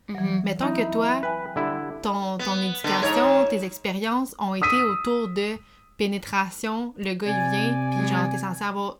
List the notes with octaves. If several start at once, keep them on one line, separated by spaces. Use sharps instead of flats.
E3 F#3
C4 D#4 E4
B4 E5 G5 G#5
D3 G3 E4
B3
D3 B3
G#2 C#5
D#6 E6 B6 D#7
C3 D5 G#5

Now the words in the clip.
Mhm. Mettons que toi, ton, ton éducation, tes expériences ont été autour de pénétration. Le gars, il vient, puis genre, t'es censé avoir...